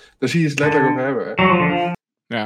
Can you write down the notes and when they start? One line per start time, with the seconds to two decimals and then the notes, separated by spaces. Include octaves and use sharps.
0.63 D3
1.39 F#3
1.50 F3
1.60 D3
1.70 F3